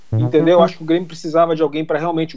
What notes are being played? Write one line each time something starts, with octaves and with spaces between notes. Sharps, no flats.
A2
B2
E3
F#3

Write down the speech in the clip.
entendeu? Acho que o Grêmio precisava de alguém para realmente.